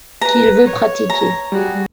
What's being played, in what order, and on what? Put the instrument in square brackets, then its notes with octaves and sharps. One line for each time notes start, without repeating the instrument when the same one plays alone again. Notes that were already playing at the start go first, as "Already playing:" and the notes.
[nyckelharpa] B4 [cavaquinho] A#5
[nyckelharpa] C#5
[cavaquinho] A#5
[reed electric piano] G3 [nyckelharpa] F#4 G#4